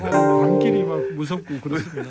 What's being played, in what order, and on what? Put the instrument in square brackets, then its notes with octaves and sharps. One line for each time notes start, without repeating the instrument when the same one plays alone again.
[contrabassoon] D3 [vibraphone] G4 [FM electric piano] A#4 C5 [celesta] D5 G5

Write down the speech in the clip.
어우, 밤길이 막 무섭고 그렇습니다.